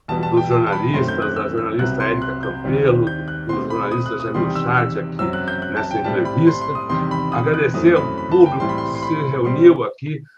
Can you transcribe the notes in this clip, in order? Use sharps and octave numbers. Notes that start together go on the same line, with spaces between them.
E2 B2 G3 B3 A5
A5
G5
A5
A5
B5
F#2 D#3 A3 C4 C6
G6
F#6
E6
E6
C2 C3 F#3 B3 F#6
C6
F#6
G6
D#2 D#3 G3 C4
G6
F#6
B2 A3 C4 C6
B5
D#6
F#6
D#6
E2 C3 D#3 G3 C6
E6
E6
F#2 F#3 C4 E6
F#6
G6
F#6
A5
G5
A2 G3 C4 A5
B5
C6
C6
D#6
E2 C3 D#3 G3 C6
B5
D#6
F#6
F#2 E3 A3 C4 D#6
B5
B5
A5
G5
A2 E3 G3 C4 C6
B5
C6
C6
B5
B2 G3 C4 C6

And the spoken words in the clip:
dos jornalistas, da jornalista Érica Campelo, do, do jornalista Jamil Chad aqui nessa entrevista, agradecer ao público que se reuniu aqui